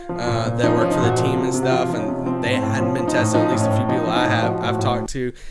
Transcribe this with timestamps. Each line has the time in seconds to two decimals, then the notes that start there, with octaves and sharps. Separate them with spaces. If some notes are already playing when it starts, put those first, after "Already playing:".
Already playing: F4
0.09 F3
0.27 A#2
0.45 A#2
0.63 F3 D#4
0.77 F3 C#4
0.91 D#4
1.00 A#2 F#4
1.18 F3
1.36 C3
1.54 C3
1.63 F#4
1.72 F3 F4
1.90 F3 D#4
1.99 C#4
2.08 C3
2.26 F3 C4
2.44 A2
2.53 C4
2.63 A2
2.80 F3 C#4
2.99 F3
3.08 D#4
3.17 A2
3.34 F3 D#4
3.52 A2
3.61 C#4
3.71 A2
3.89 F3 D#4
4.07 F3
4.16 D#4
4.25 A2
4.42 F3 F#4
4.61 A2
4.70 F#4
4.79 A2